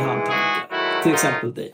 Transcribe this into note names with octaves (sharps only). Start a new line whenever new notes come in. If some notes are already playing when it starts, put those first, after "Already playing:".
Already playing: G#2 E3 G#3
F#4 G#4
G#2 D#3 F#3 A3 E4 F#4
D#4 F4